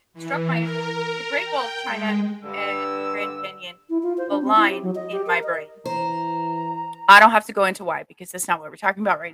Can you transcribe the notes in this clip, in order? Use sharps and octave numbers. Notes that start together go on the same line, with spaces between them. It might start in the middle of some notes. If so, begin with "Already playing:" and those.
E3
A#4
G5
G#3
G2 D3 E6
E4
F4
C5
D4
C4
E4
G4
F#3
D#5
G4
A#4
D#5
E3 C5 A#5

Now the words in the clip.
struck my the Great Wall of China and Grand Canyon align in my brain. I don't have to go into why because that's not what we're talking about right